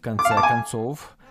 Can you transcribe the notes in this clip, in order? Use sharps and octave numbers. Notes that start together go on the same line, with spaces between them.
D6
F5
A5
D6
G#5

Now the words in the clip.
конце концов